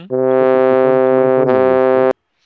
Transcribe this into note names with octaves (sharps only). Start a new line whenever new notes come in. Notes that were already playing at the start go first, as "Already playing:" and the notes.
C3
C3